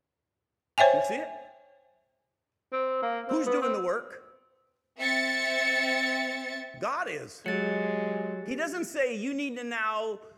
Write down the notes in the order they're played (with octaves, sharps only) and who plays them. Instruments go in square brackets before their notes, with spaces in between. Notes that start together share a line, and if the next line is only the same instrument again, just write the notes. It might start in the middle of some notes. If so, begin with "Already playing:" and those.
[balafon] C5 C#5 E5 G5 G#5
[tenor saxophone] C4
A#3
C4
B3
C4
[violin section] C4 E5 A6 C#7
[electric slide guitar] F#3 [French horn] G#3 [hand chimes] G4 A6 C#7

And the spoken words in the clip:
You see it? Who's doing the work? God is. He doesn't say you need to now